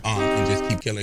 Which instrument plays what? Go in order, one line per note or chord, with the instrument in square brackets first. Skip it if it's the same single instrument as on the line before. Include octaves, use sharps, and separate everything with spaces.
[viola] C4 D#4 [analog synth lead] G4